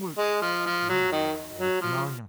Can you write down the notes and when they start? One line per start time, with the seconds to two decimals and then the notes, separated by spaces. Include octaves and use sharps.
0.18 G#3
0.42 F3
0.66 F3
0.89 F#3
1.12 D#3
1.58 F#3
1.81 F3